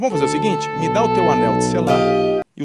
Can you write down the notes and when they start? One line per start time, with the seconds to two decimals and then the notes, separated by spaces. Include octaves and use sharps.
0.12 D2 A4
0.73 B1
1.87 F4 G4 D#5